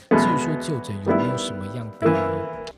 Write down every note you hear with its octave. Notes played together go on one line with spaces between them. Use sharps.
E2 B2 G#3 B3
D#3 G3 B3 E4
E3 A#3 E4